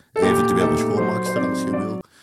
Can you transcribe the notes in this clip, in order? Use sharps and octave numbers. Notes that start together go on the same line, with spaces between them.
A4
A#2 G4
A3 D#4 A4
F#3 C5
C5
C4 D#4 D5
F#3 D5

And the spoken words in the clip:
Eventueel een schoonmaakster als je wil.